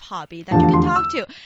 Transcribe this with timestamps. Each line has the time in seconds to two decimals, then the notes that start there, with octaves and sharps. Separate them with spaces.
0.51 F1 E2 D3 F3 A5
0.73 C6
0.96 E6